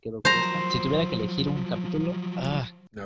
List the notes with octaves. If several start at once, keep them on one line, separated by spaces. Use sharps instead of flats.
F3 F#3 C5 A#5